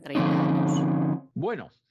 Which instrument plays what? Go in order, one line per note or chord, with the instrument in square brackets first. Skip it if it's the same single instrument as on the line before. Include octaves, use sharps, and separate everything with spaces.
[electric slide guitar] D3 F3 C4 C#4 D#4